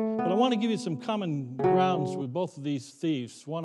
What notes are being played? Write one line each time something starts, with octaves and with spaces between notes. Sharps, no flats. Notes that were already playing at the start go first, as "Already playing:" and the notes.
Already playing: A3
B3
C#3 F#3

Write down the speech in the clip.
But I want to give you some common grounds with both of these thieves, one